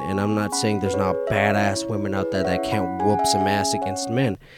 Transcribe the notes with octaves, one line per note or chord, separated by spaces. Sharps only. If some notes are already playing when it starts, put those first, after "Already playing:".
Already playing: G#4 G#5 C#6
B3
G#4
C#4 F#5 B5
C#4
B4
G#4 C#5
G#4
E5
C#4 C#5
E4
E4
E4
G#4 B4
C#4 E5
C#5 F#5
E4
F#5 B5
C#4
G#4 G#5
F#5
C#4 E5 G#5
G#4 E5 G#5
C#4
C#4 C#5 F#5
C#4